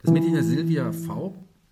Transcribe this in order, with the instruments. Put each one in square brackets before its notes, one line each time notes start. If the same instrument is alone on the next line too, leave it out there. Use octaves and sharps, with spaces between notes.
[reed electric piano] E3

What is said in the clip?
Das Mädchen der Silvia V.